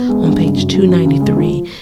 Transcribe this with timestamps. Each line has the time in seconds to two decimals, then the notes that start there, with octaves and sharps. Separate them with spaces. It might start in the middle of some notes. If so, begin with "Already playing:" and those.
Already playing: B3
0.09 G#3
0.25 G2
0.41 C#3
0.57 F#2
0.73 F#3
0.88 F#2
1.04 C#3
1.20 G#3
1.37 F3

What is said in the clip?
on page 293